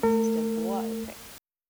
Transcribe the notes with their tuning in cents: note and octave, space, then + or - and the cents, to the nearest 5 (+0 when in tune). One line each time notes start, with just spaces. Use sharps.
A3 +0 A#4 -40